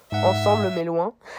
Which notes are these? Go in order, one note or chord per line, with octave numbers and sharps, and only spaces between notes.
G#2 E5 F#5